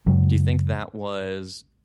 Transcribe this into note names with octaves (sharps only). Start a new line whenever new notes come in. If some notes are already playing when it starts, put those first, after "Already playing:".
F#2 C#3 F#3 G#3